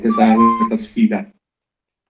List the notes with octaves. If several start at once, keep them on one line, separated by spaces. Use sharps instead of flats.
D6
F#5
G5
C6